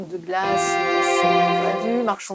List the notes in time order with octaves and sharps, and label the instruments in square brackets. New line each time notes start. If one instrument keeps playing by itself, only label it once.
[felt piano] E2 F5 D#7 [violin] F4 [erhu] G4
[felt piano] C5
F3 B4 F5
G4 C5 E5